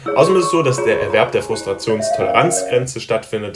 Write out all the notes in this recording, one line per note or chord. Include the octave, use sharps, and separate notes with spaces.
E4 G#4 C#5 E6
C#6
C6
C#6
C6
F4 G#4 C#5 A#5
A#5
G#5
E4 G4 C5
C#5
E5
F5
C#4 G4 A#4 C#5 G5
C#5